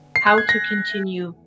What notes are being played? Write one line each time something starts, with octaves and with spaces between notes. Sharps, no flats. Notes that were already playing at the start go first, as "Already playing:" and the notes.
C7
F#6
G#6
A#6